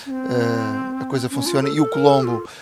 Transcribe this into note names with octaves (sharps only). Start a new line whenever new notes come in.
C#4
C4
C#4
F4
A4
A4
A#4
A4
F4